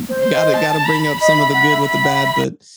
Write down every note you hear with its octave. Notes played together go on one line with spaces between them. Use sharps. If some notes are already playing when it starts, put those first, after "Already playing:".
C5
C5
D#5
A5
B5
D#5 B5
E5
F#5 B5
E5
E5 B5
F#5
E5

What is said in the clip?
gotta gotta bring up some of the good with the bad, but